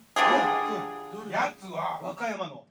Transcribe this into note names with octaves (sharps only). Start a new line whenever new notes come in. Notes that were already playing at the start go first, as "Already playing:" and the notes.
D3 G3 F4 G#4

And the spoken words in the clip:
おそうややつは和歌山の。